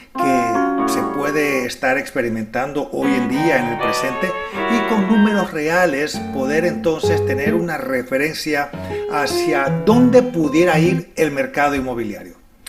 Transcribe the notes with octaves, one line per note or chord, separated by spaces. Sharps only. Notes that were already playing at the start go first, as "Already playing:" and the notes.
C4 F4
F#3 C#4
A2 C#5 F#5
G3
G#3 B3 C#4
D3 D#4 G5
F#4 B4 D5 D#5 A5
A4 C#5
G3 E4 F#4 A#4 C#5
G#3 A#5 G6
F#2 A3 G5
G2 G#4 G#5
A3 B3
F#2
G#4
F4
E3
B2
G4
C5
E3
C4